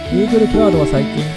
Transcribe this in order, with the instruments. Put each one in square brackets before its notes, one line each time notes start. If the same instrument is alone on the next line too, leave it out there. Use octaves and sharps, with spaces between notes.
[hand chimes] B3
D#4 G4
A3